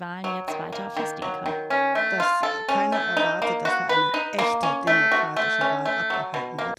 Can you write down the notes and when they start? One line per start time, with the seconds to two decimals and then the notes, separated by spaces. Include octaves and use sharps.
0.24 F#3
0.48 D#3
0.72 A#3
0.97 D#3
1.22 F#3
1.46 D#3
1.70 C#4
1.95 A3
2.20 F4
2.43 A4
2.69 C#4
2.92 A3
3.17 D#4
3.42 A#3
3.65 F#4
3.89 B4
4.14 D#4
4.39 A#3
4.63 C#4
4.87 A3
5.12 F#4
5.36 A3
5.61 C#4
5.85 A3
6.10 F#3
6.34 B2
6.58 A#3